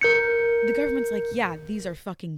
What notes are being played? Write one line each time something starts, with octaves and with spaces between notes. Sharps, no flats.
A#4 G6 C#7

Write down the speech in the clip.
the government's like, "Yeah, these are fucking